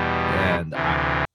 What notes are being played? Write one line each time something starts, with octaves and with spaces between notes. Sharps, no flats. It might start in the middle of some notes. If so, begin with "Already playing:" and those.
Already playing: E2 B2 G3
D2 C3 E3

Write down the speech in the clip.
and I,